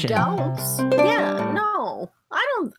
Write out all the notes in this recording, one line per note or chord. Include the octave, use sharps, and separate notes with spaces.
F3 G5
C3
C2
C4
C5
D4 D5
G3
A2